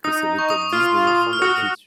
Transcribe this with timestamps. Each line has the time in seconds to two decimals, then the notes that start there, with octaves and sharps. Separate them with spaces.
0.04 D#4 D#6
0.39 C#6
0.50 D#6
0.62 D#6
0.73 F4 F6
1.07 D#6
1.33 F6
1.42 F#4 D#6